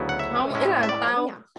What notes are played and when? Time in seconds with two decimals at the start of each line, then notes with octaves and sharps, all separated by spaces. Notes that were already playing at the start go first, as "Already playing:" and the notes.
Already playing: D2 C#3 F#3 B3 E4
0.09 F#5
0.19 E5
0.54 A2 G#3 C#4 E4
0.83 E5
0.89 D5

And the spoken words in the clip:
Không ý là tao